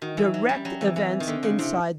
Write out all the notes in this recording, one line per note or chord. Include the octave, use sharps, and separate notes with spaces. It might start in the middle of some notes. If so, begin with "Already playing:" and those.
D#3 F#4
E3
E4
F#3 D#4
G3 C#4
F#3 C#4
E3 C4
E3
D#3
D3 B3
C4
C#3
C4
C3 E4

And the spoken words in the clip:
direct events inside